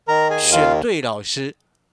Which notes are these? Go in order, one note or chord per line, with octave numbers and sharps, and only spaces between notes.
D#3 A#4 A#5
G#4 G#5
D#2
F4 F5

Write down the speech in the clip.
选对老师，